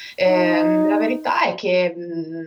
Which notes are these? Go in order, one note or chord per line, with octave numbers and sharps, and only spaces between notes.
D#4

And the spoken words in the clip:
Eh, la verità è che